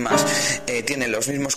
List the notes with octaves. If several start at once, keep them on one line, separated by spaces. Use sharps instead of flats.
D#2 C#3 G#3 D4 A#5 D6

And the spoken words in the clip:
más. Eh, tiene los mismos